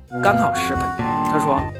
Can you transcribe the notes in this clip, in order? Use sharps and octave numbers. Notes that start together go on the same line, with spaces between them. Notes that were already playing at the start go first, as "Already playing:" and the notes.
B2 F5
F2 F#4
G1 A#2 D#3 A5 C6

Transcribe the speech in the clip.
刚好十盆。他说